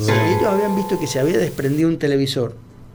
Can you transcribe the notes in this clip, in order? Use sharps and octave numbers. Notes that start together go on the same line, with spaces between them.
F4 G#4 A4 B4 C5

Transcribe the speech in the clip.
Sí, digamos. Y ellos habían visto que se había desprendido un televisor.